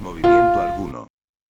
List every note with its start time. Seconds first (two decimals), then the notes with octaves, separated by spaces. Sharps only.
0.24 F4